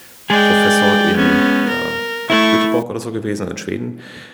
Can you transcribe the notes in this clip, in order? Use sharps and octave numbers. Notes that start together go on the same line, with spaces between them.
G#3 G#4 D5 G5
B3 C#4
A#4
A3 E4 C#6